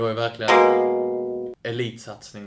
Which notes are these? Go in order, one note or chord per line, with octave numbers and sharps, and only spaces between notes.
B2 G#3 A#3